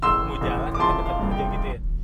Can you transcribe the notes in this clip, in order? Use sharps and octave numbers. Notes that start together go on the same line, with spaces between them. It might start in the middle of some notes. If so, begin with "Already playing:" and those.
A1 C6 E6
A1
D6
F3 A5 C6
F5
G2
G5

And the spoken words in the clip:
mau jalan deket-deket aja gitu ya